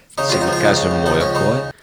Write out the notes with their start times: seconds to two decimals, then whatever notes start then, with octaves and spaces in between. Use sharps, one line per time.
0.18 C#3 D#4
0.30 C#2 F4
0.41 D#4
0.47 F3
0.53 F4
0.62 C#2 D#4
0.76 C#3
0.91 C#2
1.06 F3 D#4
1.20 C#2 C#4
1.35 C#3 D#4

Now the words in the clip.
Ще ви кажа моя кой е.